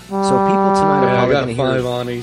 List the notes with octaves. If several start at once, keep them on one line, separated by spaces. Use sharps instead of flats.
G3